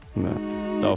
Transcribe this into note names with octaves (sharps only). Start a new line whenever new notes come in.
G#3 D#4 F#4